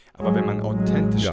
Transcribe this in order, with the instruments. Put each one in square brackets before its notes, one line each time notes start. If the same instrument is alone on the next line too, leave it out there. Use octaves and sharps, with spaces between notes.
[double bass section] A1 A2 F#3 G#3
F#3 G#3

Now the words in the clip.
Aber wenn man authentisch ja.